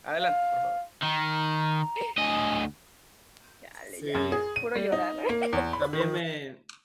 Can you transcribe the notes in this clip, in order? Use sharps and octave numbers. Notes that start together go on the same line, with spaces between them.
F5
D#3 A#5
D2 D#5 G#5
F#2
G#4
D#7
G3
D#4
A#3
E2
B5
D#3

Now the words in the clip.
Adelante, por favor. sí. Puro llorar. También me,